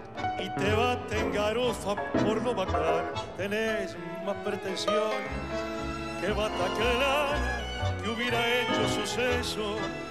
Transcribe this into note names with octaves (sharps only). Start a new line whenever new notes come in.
F#5
C#3
G#4
A#3 C4 C#4 F4 A4 A#4
F7
C#5 F5 A5 G#6
G3 A3 B3 C4 D#4 E4
C5 F5 D6 E6
G#4 B4 C#5 F5
E3
D#5
C4
B3 F4 F5 A5
B4 F6 C#7 G7
C4 D#4 F#4 D#6 G#6 F#7